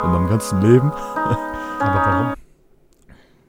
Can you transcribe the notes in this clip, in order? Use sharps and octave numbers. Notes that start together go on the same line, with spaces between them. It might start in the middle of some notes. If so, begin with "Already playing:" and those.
Already playing: G#3 B3 C#4
D#4
C#4
D#4
C#4